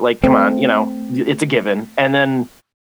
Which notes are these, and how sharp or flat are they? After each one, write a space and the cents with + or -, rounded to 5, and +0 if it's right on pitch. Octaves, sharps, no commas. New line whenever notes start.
A3 +0 C4 -10